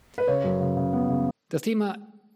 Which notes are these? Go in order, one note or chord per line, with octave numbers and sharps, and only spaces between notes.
B4
C#3 C#5
F#2
C#3
C#3
B3
C#3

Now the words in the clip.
Das Thema